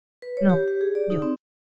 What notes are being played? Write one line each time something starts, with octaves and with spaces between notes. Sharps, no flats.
B4
C#5
G4
G4
G#4
D5
D#4
C4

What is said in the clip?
No, yo.